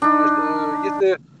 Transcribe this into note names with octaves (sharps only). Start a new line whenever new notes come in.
D4 D#4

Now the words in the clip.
Значит, э, если